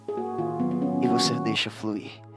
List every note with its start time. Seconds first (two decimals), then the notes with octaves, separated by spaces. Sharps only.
0.08 G#4
0.17 A#3 F#4
0.38 D#3 F4
0.60 F#3 B3
0.71 B3
0.81 D#3 C#4
1.02 A#3 F#4
1.25 D#3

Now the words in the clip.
E você deixa fluir.